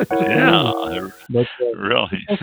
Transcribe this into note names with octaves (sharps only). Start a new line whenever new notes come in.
E4 A#4 C#5 F#5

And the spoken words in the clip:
Yeah. But, uh, Really.